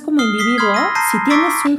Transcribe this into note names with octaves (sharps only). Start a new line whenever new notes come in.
D#6 F6 C7 G7
D#6 B6 C7 G7
B5 C6 D#6 F6 G#6
E6 A#6 D#7
A5 A#5 G6 A#6 C7 D#7
C#6 D6 E6 A6 B6 D7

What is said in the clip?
como individuo, si tienes un